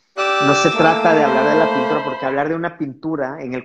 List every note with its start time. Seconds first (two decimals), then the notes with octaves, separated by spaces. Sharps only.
0.17 G4 D5 D6 E6 F#6
0.73 A3 A#3
1.25 C5 B5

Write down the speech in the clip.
No se trata de hablar de la pintura, porque hablar de una pintura en el